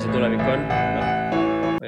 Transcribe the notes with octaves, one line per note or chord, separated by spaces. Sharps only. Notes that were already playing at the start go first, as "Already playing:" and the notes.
Already playing: A2 E3 B4 C#5
A1
A1 E5
A1 F#5
A1 F#5
E3 C#5
E3 C#5